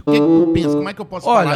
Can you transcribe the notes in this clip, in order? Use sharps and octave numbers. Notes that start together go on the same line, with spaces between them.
D3
E3
F3
E3
D3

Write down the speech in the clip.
O que, que tu pensa? Como é que eu posso Olha, falar?